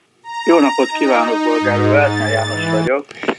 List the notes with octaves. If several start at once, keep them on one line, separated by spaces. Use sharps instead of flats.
A#5
A#5
D#4
D#4
G#2
A6
E3